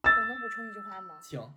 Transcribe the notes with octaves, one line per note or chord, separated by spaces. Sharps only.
E6 A6